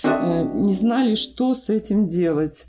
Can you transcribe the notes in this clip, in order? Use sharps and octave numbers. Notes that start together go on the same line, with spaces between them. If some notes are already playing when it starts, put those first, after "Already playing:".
C4 D4 F#4 A4 D#5 E5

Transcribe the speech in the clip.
э, не знали, что с этим делать.